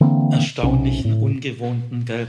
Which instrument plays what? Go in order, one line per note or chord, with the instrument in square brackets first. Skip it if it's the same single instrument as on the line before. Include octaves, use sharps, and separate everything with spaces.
[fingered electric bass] D3 E3 A#3 C4
B1 C3 C#4
A2